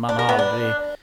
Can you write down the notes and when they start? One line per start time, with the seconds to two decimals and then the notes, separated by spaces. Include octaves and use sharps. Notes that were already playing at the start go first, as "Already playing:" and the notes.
0.09 D4
0.19 A#4
0.29 B3
0.39 D4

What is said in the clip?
Man har aldrig